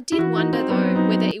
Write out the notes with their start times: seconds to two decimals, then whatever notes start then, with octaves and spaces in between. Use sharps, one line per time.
0.12 E4
0.19 E3 F#4
0.36 D#4
0.53 C4
0.69 F#3 B3
0.95 D#4